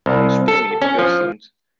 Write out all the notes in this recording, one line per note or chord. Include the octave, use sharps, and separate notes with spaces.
C2
A4
C#4
F3